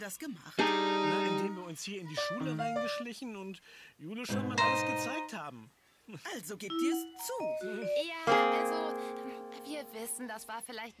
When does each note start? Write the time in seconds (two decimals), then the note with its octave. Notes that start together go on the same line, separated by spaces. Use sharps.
0.59 G3 D4 D#4 G#4
2.17 D5
2.40 D#3
2.59 F5
2.76 D5
4.29 G#2 B2
4.58 D#4 C5 D#5 A#5
6.70 E4
6.92 F#5
7.19 A#5
7.40 D#5
7.61 F#4
7.82 D5
8.27 A#3 C4 G#4